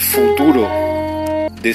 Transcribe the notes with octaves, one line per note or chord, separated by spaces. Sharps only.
G#4
F#4
D#4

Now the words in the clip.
futuro de